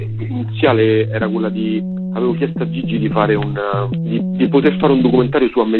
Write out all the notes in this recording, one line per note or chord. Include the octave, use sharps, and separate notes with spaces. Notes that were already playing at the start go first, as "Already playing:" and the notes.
Already playing: A2
A2
F#3
E3
E3
E3
D3
E3
D3
C#3
B2
E3
F#3
E3
F#3
E3
E3
C#3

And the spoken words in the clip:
iniziale era quella di avevo chiesto a Gigi di un di, di poter fare un documentario su A me